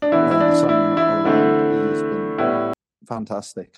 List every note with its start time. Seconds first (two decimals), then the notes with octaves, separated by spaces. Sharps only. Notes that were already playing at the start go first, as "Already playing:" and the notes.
0.02 D4
0.12 E3 B3 E4
0.31 E4
0.40 D4
0.69 E4
0.97 E4
1.25 D3 A3 C4 E4
2.38 A2 G3 B3 E4